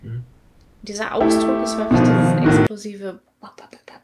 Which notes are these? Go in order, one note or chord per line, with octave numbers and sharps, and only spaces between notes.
A3 E4 G4 A4
B2 D#3 F3
A2 D#3 F#4